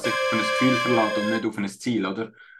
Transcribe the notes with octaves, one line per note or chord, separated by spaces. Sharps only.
C5 D5 G#6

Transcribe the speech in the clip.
sich auf ein Gefühl verlässt und nicht auf ein Ziel, oder?